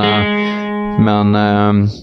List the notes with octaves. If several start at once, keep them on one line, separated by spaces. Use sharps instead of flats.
G#3